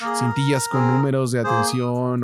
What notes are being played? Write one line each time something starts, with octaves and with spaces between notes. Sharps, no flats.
A#3 G#4 A#4
C4 G#4
A#3 G#4 C5
D#6